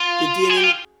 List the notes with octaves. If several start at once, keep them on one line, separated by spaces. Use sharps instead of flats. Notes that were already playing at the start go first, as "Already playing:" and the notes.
Already playing: F4
G#4
G4
F4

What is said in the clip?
que tienen